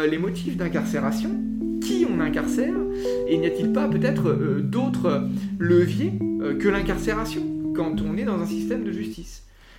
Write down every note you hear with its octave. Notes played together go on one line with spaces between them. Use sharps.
F3
C4
A3
A3
C4
E4
B3
D4
B3
G4
B4
G4
A3
D#3
C3
G3
B3
G3
G#3
A2
G#3
E4
C4
D#3
D#4
D#4
D#4
G#3
G#3
E4
A3